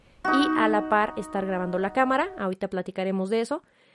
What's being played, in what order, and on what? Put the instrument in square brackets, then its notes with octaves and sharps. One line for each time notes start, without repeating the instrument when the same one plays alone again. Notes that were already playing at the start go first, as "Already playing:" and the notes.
[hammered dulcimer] D#4 F#4